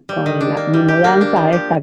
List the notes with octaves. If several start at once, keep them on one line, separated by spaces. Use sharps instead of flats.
G3
D#3
D4
A#3
G3
G4
A#3
D4
F3
G4